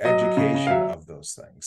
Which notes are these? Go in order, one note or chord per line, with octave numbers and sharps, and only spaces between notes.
F#3 D#5
F#3
C#3
C#3
F5
F#3 E5